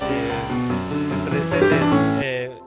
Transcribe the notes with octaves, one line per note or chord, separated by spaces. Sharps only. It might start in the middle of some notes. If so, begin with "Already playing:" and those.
Already playing: C#2 D5
C#3
C#2
B2
F#2
D3
F#2
E3
G2 C#5
G4
E3 E4
D4
A2 C#4